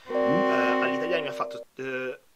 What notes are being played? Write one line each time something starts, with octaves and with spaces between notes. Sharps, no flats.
C4 F#4 A#4 D5